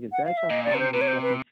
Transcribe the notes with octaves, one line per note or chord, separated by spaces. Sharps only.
F#5
F5
E5
A#2 D#5
D5
C3 B4
C5
C3 B4
C#5
C5
B4